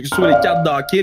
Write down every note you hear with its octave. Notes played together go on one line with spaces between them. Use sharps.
F6
D5
F5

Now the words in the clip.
Que ce soit les cartes de hockey,